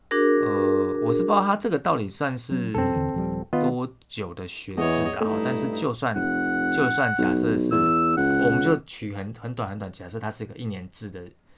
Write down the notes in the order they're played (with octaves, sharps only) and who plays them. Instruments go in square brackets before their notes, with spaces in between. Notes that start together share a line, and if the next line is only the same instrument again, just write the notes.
[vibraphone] D4 F#4 G#4 A#4
[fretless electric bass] F#3 C#4
[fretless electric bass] F2 B2 [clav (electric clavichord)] C4 A4
[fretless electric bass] E2 D3 E3
D#1 F3 G3
[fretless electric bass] D#3 [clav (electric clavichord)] B3 F4 D#5
[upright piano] E2 [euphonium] E3 [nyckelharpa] C#5 D#5
[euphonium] G2 [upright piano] A3 [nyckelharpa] D#4 E4
[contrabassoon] F1 [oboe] F#5
[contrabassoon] B1
[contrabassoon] E2 [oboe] E6
[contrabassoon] C#2 [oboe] F#5